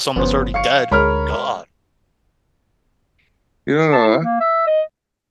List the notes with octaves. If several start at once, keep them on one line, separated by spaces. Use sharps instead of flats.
G1 C#3 F3 B3 C5
F5 C#6 C#7
D2 G#3 A#4 C#5 B5 F6
A5
E4
A#3
E5
D#5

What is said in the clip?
someone that's already dead. God. You don't know that?